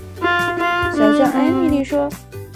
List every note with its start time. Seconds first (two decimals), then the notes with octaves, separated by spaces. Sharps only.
0.22 F4
0.59 F4
0.96 D4
1.33 C4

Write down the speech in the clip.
小象艾米丽说